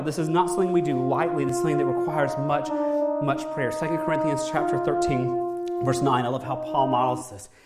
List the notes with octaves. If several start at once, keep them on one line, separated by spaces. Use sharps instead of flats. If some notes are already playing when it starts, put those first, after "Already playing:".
F4
D#4
D4
D#4
D#4
F4
F4
F4
D#4